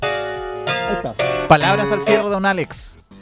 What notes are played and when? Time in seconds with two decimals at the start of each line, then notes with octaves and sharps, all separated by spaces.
0.02 F#4 G#4 D5 F5
0.67 F3 A#3 F4 F5
1.19 C3 F3 D4 F#4
1.60 C#3 G#4 F#5
2.07 A3 C#4 D4 A#4